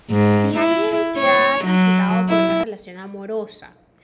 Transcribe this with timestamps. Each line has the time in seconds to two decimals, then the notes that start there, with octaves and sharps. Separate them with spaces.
0.11 G#2
0.57 E4
1.18 C#5
1.65 F#3
2.29 E4